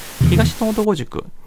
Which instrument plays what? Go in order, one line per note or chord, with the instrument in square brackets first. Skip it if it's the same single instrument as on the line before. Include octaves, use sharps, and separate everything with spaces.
[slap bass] C3
E2
D#3